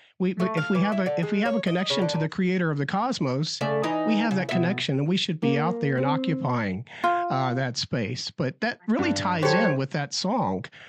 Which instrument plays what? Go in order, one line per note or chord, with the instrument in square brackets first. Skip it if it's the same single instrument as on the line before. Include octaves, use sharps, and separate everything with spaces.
[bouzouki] A3
F5
E3
E4
D3
G#3
C#5
D#5
C#3
D3
A#2
[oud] C#3 A3 D5
E3 D#4
C#3
B2 E5
[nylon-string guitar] A#3
C4
[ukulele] F4
[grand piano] G2 D4
[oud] F#3 A4 [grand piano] G4 [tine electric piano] C5 [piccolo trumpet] C#5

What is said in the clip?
We, if we have a if we have a connection to the creator of the cosmos, we have that connection, and we should be out there and occupying uh, that space. But that really ties in with that song,